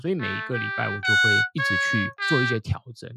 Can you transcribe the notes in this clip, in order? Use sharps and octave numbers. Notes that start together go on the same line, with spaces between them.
A3
G4
F#5
C#5
G4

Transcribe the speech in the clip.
所以每一个礼拜我就会一直去做一些调整。